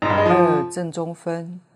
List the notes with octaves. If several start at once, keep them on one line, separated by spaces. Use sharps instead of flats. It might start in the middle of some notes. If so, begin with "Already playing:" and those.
G#2
G2
G#3
F3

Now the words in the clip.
二正中分，